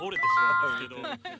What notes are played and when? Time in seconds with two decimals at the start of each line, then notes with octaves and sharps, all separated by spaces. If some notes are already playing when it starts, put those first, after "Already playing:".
0.16 B6
0.23 C6
0.30 D#6
0.37 F6